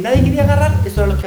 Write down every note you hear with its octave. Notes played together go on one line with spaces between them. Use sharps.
D#2 G#2 E3 C4
F2 G#2
C#2